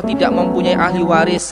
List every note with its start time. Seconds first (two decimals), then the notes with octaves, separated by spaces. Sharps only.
0.04 A3
0.12 C#4
0.22 B3
0.31 A3
0.40 F#3
0.52 F#3
0.64 F#3
0.76 E3
0.88 F#3
1.01 E3
1.14 G#3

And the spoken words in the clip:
tidak mempunyai ahli waris